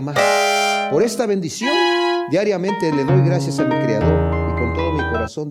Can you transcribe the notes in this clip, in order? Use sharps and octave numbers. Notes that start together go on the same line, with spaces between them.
G#3 D5 E5 F5 G5
F4 G#5 B5
A#4
C4
C#3
D#4
A#4
E2
C6
C7
B4
G5
E5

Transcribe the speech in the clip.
más. Por esta bendición, diariamente le doy gracias a mi Creador y con todo mi corazón